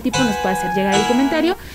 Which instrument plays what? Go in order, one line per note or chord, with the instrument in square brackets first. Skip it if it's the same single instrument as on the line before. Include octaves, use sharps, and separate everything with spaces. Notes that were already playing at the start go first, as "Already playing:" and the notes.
[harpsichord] B4 C5 F#5 [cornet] G#5
[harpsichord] A#3 E4 F#5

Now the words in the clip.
tipo, nos pueda hacer llegar el comentario.